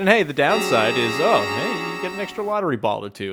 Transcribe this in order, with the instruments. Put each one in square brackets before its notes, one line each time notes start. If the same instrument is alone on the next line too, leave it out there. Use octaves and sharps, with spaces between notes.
[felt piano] F#3 G4 [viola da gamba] A#3 C#4 D4 [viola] G#4 [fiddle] A#5 E6